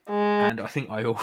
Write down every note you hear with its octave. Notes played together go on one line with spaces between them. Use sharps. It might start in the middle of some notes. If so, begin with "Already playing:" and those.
G#3